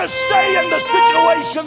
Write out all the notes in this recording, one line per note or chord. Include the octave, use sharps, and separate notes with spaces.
C5
A#4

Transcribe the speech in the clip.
to stay in the situation